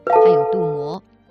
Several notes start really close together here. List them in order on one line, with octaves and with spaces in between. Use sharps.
B4 F5 A5 A4